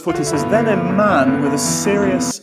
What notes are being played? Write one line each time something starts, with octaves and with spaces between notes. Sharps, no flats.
F4
D3 F#4
E4
G2
B3
D3 A#3
G2
G2
G2 C#4
D3 B3
G2
E3
F2
C3 B3